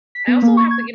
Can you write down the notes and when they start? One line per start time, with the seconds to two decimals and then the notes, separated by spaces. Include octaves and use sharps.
0.15 B6
0.28 B3
0.42 A#3
0.57 C#6
0.71 G#6